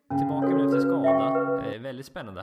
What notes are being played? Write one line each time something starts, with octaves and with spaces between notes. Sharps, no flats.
C#3 C#4
F#4 A4 C#5
B4
E5 G5 C#6
B4